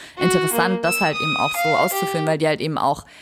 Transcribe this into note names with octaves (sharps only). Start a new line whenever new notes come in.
F#4
A#3
E6
D#6
F5
G4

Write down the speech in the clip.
interessant, das halt eben auch so auszuführen, weil die halt eben auch